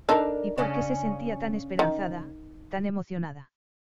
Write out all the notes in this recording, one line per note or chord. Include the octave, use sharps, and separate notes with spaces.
D4 D#4 A4 A#4
C#3 C#4 D4
D#3